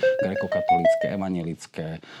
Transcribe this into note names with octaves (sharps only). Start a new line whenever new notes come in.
C5
C#5
C#5
D#5
F#5
E5
D#5